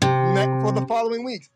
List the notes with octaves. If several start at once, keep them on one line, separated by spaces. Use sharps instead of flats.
C3